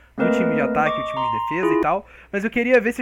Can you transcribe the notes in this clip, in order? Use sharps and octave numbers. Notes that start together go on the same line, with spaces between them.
A3 A#3 C4 A#4 B4 D#5
D#5 C#6 D6
A#5 C6
E4 F4 G#4